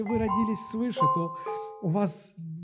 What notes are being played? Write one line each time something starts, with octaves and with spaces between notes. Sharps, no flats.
F#5 A5
G5 B5 C6
C5 G5 C6
A4 G#5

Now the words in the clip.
вы родились свыше, то у вас